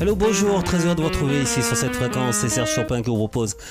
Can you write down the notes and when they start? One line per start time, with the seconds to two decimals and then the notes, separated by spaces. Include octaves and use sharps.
0.23 G3
0.46 F2
0.63 F3
1.02 F#3
1.28 B3
1.45 A#3
1.87 B3
2.11 G#3
2.51 D#4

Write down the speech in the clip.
Hello, bonjour, très heureux de vous retrouver ici sur cette fréquence. C'est Serge Chopin qui vous propose